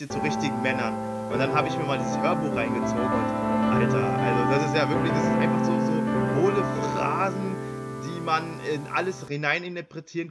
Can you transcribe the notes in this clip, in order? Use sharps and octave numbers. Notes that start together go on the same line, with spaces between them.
A2 G3 G4
C5
C3 E3 G3 A4
E4
G4
C4
A3
C4
D4
A2 G3
E4
D4
C4
A3
C4
D4
C3 G3
G4
D4
D4
C3 E3 G3 C4
A3
C4
D4
C3 G3 C4
D4
E4
A4